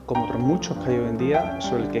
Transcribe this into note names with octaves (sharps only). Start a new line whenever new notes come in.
G2 G5 A#5
C#4
A3
F3
G2
C#4
A3
F3
F2 E5 G5
C#4
G3
D3